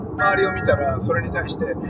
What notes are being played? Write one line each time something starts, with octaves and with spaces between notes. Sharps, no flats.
F#5 F6 G#6 A#6